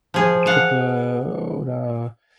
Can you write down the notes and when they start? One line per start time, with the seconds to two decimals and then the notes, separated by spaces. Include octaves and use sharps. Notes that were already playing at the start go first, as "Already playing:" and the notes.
0.14 F3 G#4
0.47 F5 F#5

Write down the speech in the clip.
Grippe oder